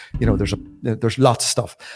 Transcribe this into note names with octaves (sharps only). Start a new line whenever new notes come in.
D3
F4
C4
D4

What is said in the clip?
You know, there's a there's lots of stuff.